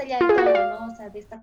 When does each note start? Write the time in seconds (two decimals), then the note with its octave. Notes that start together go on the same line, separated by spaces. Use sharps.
0.21 F4
0.29 G#4
0.38 F#4
0.46 D5
0.55 F5